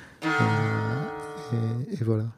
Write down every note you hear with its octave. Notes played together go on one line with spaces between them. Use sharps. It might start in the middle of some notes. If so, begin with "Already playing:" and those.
D3 D#3